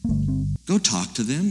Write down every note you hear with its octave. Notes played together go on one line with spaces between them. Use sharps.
A#3
G1 G2 D3 A3
C4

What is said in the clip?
Go talk to them.